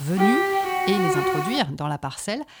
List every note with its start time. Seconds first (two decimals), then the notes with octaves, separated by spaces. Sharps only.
0.18 G4
0.66 F#4